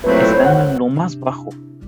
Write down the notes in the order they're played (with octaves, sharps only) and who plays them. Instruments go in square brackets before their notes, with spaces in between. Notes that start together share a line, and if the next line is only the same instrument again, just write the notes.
[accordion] A#2 F#3 A3 C4 E4 [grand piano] B4
[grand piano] C5
C#5
F#5